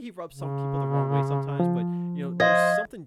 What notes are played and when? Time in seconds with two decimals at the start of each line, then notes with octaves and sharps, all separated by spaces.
0.32 C#3
1.60 F3
2.40 C5 D#5 F5 G#6